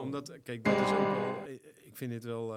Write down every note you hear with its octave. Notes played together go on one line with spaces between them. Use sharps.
G#1 G3 G#3 C7